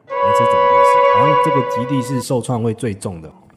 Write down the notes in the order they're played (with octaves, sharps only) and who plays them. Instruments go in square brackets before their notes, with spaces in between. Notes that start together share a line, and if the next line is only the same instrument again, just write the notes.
[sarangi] B4 [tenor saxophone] C#5